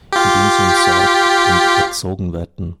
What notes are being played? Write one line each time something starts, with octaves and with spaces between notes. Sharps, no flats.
F4 G4